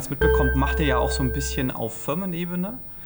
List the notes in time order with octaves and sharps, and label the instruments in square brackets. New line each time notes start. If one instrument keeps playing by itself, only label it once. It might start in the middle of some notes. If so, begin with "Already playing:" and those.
[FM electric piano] C2 A4 G6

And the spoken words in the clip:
es mitbekommt, macht ihr ja auch so ein bisschen auf Firmenebene.